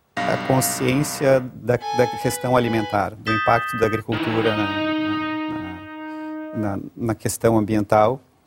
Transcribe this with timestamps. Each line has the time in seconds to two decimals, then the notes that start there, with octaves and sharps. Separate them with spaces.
0.17 B1 G2 F5 A#6
1.80 A4 G#5
2.21 B4
2.61 B4 G#5
3.26 D#6 G6 A6 B6 E7 G7
4.13 D#3 E3
4.45 D#4 D#5